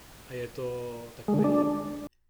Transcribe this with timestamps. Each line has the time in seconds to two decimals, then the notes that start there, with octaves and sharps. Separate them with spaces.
1.28 G#3
1.33 D3
1.39 G#3
1.44 D4